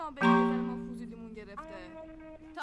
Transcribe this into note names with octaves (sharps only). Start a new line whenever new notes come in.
F3 A#3 G4 A#5 C6 C#6